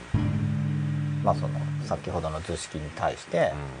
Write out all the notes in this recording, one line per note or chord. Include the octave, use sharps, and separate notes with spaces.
G#2 D3 D4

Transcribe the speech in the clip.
まあその先ほどの図式に対して